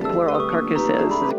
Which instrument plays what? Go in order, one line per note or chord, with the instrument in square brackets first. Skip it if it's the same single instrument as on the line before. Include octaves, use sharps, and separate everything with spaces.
[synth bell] G#4 [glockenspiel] E6
[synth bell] B4
[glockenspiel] D#6
C#6
[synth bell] A#3
[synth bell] D#4 [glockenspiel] A#5
[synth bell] G#4
[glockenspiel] B5